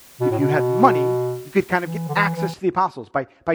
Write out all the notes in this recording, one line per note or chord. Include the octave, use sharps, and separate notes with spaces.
B2
A2
B2
E3
D3
E3
E3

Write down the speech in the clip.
if you had money, you could kind of get access to the apostles by, by